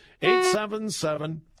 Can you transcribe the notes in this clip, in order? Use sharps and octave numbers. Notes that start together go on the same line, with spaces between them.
F#4